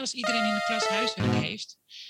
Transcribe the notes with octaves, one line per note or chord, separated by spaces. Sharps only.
D#5 F5
A4 E5
G#2 B2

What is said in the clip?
Als iedereen in de klas huiswerk heeft,